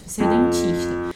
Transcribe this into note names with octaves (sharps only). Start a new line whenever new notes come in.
F2